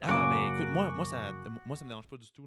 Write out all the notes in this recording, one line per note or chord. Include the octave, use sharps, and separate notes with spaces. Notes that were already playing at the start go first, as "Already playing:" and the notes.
F#2 C#3 A#3 F#4 D6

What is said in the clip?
Ah, ben écoute, moi, moi, ça, moi, ça me dérange pas du tout.